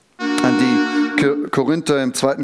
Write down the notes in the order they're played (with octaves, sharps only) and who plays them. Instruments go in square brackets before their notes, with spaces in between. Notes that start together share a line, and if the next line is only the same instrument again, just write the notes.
[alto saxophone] A#3 [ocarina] D4 [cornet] F#4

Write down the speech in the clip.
an die Korinther im 2.